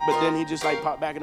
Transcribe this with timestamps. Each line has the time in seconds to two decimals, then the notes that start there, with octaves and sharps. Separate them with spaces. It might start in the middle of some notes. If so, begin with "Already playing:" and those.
Already playing: G5 A#5
0.11 F4 A#4 D#5
0.61 C#4 G4 A#4 F5